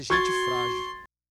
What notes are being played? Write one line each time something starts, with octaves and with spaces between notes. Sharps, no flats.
F#4 C6 C#6 G#6 A6